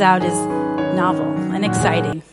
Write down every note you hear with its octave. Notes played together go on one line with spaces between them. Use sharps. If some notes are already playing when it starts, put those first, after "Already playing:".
Already playing: D#3 F#3
G#2 G#4
C#4 B4
D#3 C#5
D#3
F#3
A#2 F#4
G#4
A#3 A#4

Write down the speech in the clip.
out is novel and exciting